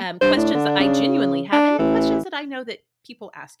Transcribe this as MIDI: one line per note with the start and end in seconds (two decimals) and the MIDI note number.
0.21 0.35 43
0.21 0.34 72
0.37 0.51 45
0.37 1.07 62
0.54 0.75 50
0.80 1.41 49
1.52 1.78 62
1.79 2.18 33
1.79 2.21 52